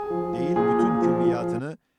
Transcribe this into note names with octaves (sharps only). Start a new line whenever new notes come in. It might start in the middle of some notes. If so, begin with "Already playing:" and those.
Already playing: G#4
F3
F3
A#2 G#4
A#2
F3
F3